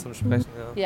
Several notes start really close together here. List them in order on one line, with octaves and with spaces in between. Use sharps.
G#2 B3 B2